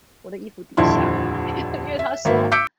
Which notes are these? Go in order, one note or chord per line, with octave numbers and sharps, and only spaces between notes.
D#1 F2 D3 E4 C6
E5
G#1 A#3 E5
D6 E6 G6 B6 C#7 D7